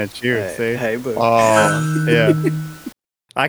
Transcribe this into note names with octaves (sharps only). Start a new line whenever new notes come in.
D#3 E6 F#6 G6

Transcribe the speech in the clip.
at you. hey, see? hey, boo. Oh, yeah. I